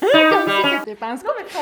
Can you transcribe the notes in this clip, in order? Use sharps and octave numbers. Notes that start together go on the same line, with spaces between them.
D#4
G4
G3
C#4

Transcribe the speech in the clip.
comme si c'était pas un scoop.